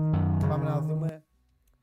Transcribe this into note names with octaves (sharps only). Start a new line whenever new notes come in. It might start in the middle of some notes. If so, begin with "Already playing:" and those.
Already playing: D#3
F#2
C#3